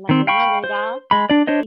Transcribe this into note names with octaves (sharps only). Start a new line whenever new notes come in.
D#3 C4
F5 G5 B5 C#6
C5
G#3 B5
D4 D5
D4 C5 C#5 D#5